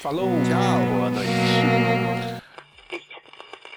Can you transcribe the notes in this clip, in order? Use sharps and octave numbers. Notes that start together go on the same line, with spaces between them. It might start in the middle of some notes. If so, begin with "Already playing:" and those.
B2 F#3 B3
B2 F#3 A#3